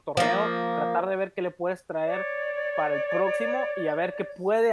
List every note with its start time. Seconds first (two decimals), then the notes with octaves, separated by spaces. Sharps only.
0.17 F3 A#3
2.05 C#5 D5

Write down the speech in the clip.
torneo, tratar de ver qué le puedes traer para el próximo y a ver qué puede